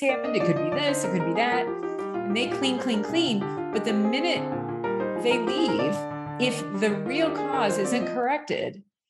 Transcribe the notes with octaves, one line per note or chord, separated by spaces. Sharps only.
A#3 D5
D4 D#5
F3 D5
F3 D#5
D3 D5
D#4 C5
C4 A#4
G#3 A#4
A#3 G#4
F3 A#4
F3 G4
D#4 G4
G3 G4
A#2 F4
D#4 G4
F4
A#2 G4
G3 G#4
G3 C5
D4 A#4
G#4
C3
F4
D3
D3 G4
D3 F4
G#3 G4
C4 G4
C4 G#4
C4
D3
A#2
A#2
G3 A#4
D#4 C5
F3 G#4
F3 A#4
C4 G4
G#4
C4
A#4
D3 D5
D3
D3
D3
D#3
D4
G3
D#3
D#3 F4
F4
D4
G4
D4 G#4
D#3 A#4
F3 C5
C4 D5
F3 D#5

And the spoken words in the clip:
happened. It could be this, it could be that. And they clean, clean, clean. But the minute they leave, if the real cause isn't corrected,